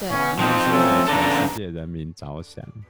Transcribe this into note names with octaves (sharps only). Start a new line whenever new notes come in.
E3 B3 C#4
F3 C4 D#4
A3 C#4 A4
E2 C#3 D4 A4 A#5